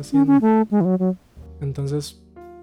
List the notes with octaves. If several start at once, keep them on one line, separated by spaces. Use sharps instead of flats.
C#4
C#4
A3
G#3
E3
F#3
F#3